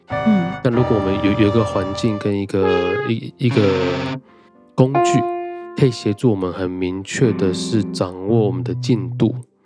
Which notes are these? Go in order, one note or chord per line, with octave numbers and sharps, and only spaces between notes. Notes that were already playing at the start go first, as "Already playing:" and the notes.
G#1 C3 D5 F#5
F1 D#4 G4 D5
G#4
C#3 C4
F4
F3 G3 C4 F#4 G4 A4
B2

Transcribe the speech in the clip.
嗯，但如果我们有有一个环境跟一个一一个工具。可以协助我们很明确的是掌握我们的进度，